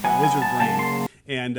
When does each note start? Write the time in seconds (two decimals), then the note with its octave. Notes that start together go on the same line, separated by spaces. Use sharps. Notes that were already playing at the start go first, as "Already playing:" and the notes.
0.04 F#3 B3 E4 G#5
0.23 G#5
0.42 A5
0.60 C#3 F#3 A#3 A5
0.79 C6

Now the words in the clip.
the lizard brain, and